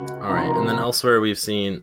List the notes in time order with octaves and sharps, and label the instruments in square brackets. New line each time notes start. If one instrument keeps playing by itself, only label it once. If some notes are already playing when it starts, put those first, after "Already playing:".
Already playing: [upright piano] C#2 F#4 F#5
C3 F3 C4 D#4 A#5
C6
A#4 A#5